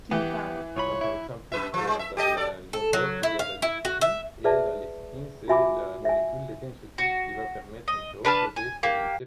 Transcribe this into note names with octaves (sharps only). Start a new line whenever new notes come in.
E3 B3 G4
C2 F4 C#5 B5
E4 E5
F#2 B4 E5
F3 A3
A2 G#3
E5
G4 A4 D#5
A4 D5
A4
F#3
E4
F5
E4
F#4
E5
G#4 B4 D5 E5 A5
F4 F#4 E5 G#5 B5 D6
E5 G#5
F#4
D#5
D4 B4 A5 F6
G#5
A#3 G4